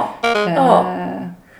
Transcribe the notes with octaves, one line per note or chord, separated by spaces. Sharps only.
A#3
G#3